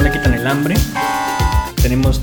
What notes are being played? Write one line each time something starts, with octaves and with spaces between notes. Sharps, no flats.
D4 G#4 F#5 G#6
G#3 C#4 G5 A5 B5 C6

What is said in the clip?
le quitan el hambre, tenemos